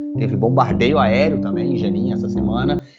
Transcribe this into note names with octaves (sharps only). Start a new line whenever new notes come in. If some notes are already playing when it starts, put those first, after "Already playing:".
Already playing: D4
C3
F3
G1
G2
D4
F3
G2
A#2
C2
F3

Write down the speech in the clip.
Teve bombardeio aéreo também em Jenin essa semana.